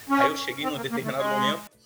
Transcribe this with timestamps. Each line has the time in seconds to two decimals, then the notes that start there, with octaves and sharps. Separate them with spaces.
0.10 C#4
0.63 C4
0.77 A#3
0.91 A#3
1.04 A3
1.18 G#3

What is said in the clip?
Aí eu cheguei num determinado momento